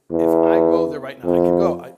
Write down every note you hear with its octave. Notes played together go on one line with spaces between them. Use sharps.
E2
F2